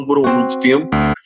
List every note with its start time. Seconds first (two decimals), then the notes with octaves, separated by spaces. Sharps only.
0.24 C4 F#4
0.92 D2